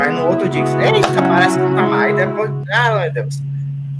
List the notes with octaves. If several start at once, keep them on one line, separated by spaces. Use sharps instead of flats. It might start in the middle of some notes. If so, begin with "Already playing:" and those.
Already playing: G#3 B3
E4
G#3 B3 E4 F#4
F#3 C#4 E4
G#3 E4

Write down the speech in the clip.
Aí no outro digo, eita, parece que não tá mais. E depois, ah, meu Deus.